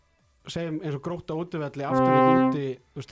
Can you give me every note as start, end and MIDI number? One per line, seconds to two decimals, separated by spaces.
1.91 2.52 48
1.91 2.52 60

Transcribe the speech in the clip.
segjum eins og gróta útivelli afturleik úti, veist,